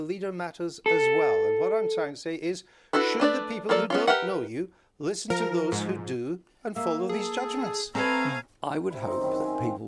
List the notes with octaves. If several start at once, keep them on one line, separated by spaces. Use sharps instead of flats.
A4
D4 E4 F#4 A4 B4
A3 D4 B4 D5
F3 A#3 A4 D5
B3 C#4 F4
G4 A#4 B4 E5 F#5
F3 A#4
G#2
A#3 E5
G#4 A4
A3 C4 A4 B4 F5 G#5 A#5
C3 E4
C4 D#4
F#2 D#3 C4 E4
A#4 F5 G#5
G4